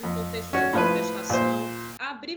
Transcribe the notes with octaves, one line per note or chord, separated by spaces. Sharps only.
F2
C#4 F#4
A2 F3 B4
A#2 C5